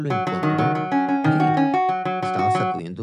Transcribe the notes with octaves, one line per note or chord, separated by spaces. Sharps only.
F#3
F#3
D#3
F#3
F#3
C#4
C#4
D#3
F#4
C#4
F#4
F#3
F#3
F#3
F#4
F#3